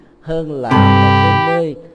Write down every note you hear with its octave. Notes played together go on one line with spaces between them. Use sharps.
G2 C3 G4 A4 A5 B5